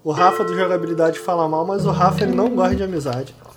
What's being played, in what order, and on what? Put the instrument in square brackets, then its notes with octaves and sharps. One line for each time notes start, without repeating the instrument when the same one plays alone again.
[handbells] F4 A4
[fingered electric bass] F2 D#3 F#3
A#3 B3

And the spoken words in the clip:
O Rafa do Jogabilidade fala mal, mas o Rafa ele não gosta de amizade.